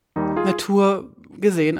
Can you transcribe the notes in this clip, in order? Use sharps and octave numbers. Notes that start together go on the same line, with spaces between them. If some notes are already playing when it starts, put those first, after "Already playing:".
D#2 D#3 G3 D#4
F4 G#4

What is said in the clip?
Natur gesehen.